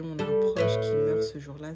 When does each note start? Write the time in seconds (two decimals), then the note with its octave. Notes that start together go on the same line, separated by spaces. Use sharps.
0.19 G3 A4
0.57 A2 B4 C#5